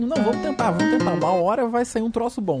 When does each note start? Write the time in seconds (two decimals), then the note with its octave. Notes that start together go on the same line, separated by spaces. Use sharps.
0.16 G#3
0.33 F#4
0.59 F2
0.79 D#4
1.00 F3
1.21 C5